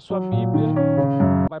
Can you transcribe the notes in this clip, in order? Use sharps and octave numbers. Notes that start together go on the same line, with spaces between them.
F#3
A#2
D#3
C#4
C#3
F#2